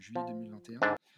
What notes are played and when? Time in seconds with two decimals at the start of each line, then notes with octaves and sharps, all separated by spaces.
0.15 F3
0.82 G#2 D3 D4